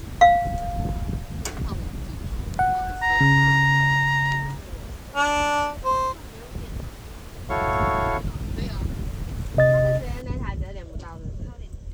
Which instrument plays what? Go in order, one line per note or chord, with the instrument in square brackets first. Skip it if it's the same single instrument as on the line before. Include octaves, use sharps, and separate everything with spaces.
[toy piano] F5
[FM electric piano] F#5
[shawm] A#5
[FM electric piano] C#3
[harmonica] D4
C5
[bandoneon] E4 F#4 A4 C#5 F5 C#6
[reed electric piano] C3 D#5 A6